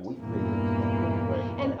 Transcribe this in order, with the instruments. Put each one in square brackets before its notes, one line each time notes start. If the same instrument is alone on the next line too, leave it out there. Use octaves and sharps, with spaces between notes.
[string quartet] E2 G2 A#2 E3 A#3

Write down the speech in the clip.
We create it together. Right. Right. And Right.